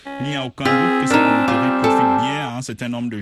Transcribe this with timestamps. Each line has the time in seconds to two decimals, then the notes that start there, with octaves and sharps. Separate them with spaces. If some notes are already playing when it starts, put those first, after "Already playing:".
0.06 C#4
0.65 C4 F4 G#4 E6 A6 B6
1.10 A#3 D4 D#4 A#5 F6 E7
1.25 G#5 E7
1.48 G3 F4 D6
1.84 A4 G#5